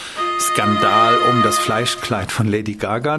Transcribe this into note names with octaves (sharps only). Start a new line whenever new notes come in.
F4 D#5